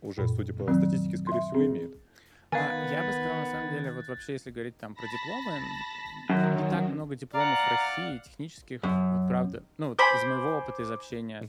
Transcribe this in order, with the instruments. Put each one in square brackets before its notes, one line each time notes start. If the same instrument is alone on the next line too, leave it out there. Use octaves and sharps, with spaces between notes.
[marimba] F#2 A#2
D#3 F#3 C4
E5 C6
C4 G#4
[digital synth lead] D#3 [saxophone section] B3 [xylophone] F5 G#5 [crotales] F#6 G#6 A6
[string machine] A5 B5 A#6
[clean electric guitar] F#2 [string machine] D#3 F#3
[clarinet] D5 [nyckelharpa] F5 F#5 [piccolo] A#5
[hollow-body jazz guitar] F#2
[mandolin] C5 B5 [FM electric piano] G#5 D6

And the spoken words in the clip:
Уже, судя по uh-huh. статистике, скорее всего, имеет. А, я бы сказал, на самом деле, вот вообще, если говорить там про дипломы, не так много дипломов в России технических, вот правда, ну, вот из моего опыта, из общения uh-huh.